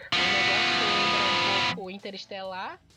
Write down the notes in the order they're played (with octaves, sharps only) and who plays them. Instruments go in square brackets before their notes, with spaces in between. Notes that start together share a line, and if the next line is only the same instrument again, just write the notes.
[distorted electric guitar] F3 B3